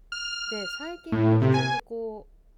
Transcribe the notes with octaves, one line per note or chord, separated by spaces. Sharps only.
F6
A2
C3
G#5